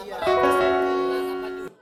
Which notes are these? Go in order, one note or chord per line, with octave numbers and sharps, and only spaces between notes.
E5
F#4 D#5
B4
C#4 C#5
F#4 E5